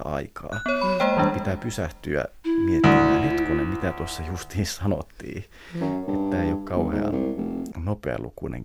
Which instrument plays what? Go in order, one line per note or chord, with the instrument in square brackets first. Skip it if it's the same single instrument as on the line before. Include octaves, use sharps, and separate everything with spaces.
[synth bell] F#6
B3 C#5
B5
G#3 A#3 C5 G5
E3 G3 G#3 D4
[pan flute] E4
[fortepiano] D2
[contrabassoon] F#2
G2
G1
G#2
C2
F1